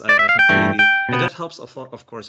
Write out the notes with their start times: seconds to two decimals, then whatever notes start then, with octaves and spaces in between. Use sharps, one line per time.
0.09 D5
0.19 E5
0.29 F5
0.39 G5
0.49 G2 E3 A3
0.79 G5
1.09 B2 B3